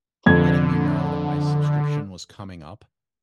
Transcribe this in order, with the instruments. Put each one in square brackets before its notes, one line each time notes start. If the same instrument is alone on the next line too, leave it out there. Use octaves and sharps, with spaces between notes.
[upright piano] F2 G#6 [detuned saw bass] D3